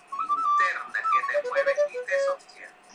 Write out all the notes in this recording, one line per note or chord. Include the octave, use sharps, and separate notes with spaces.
C#6
E6
D6
E6
D6
E6
D6
C#6
D5
B4
C#5
C#5
D5
B4
C#5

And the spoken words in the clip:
interna que te mueve y te sostiene.